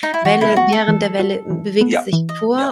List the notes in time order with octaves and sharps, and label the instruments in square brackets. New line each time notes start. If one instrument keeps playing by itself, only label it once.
[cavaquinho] D#4
E4
[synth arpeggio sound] E3 [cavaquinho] F#4
[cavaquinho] E4
[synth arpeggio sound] B3 [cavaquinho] F#4
[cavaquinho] A4
[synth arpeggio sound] E3
F#4
E3
B3
E3
[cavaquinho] D#5